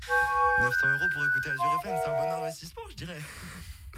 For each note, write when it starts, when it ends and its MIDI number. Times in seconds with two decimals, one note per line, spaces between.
0.09 0.67 71
0.09 0.67 80
0.09 0.67 85
0.09 0.67 91
0.71 1.56 90
0.71 1.56 91
1.59 1.78 77
1.59 1.78 84
1.86 2.46 70
1.86 2.46 76
1.86 2.46 78